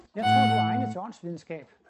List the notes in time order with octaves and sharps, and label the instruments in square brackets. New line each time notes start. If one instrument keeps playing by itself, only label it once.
[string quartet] A2 F#5